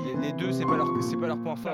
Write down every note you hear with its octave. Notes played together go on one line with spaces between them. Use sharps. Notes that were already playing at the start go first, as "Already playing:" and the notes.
Already playing: C4 C6
E3
C3
C6
F3 C#6
A#2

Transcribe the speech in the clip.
Les, les deux, c'est pas leur, c'est pas leur point fort.